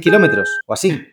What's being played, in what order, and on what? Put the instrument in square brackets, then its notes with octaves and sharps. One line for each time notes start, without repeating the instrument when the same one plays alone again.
[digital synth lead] G#4 [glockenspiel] G6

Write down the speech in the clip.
kilómetros o así.